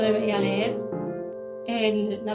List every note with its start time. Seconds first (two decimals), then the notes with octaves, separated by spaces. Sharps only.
0.03 A#2 G#3 D#5
0.19 D5
0.33 C3 D#3 G3 A#4
0.63 A#2 G#3
0.92 D3 F3 G#3 G#4
1.06 F4